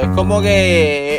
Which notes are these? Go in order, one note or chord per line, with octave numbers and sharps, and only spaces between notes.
F#2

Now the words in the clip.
Es como que